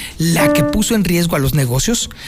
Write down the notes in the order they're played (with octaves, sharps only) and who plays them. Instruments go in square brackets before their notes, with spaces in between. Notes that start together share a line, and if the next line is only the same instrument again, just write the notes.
[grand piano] D4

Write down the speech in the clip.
la que puso en riesgo a los negocios,